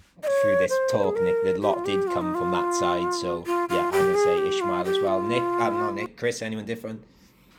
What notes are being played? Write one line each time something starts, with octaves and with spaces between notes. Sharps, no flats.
D#5
C#5
C5
G#4
A#4
G4
F4
G4
F4
D#4
F4
F4
F4
G4
G#4
G4
F4
G4
F4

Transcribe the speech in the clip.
through this talk, Nick. The lot did come from that side, so yeah, I'm gonna say Ismael as well. Nick, um, not Nick, Chris, anyone different?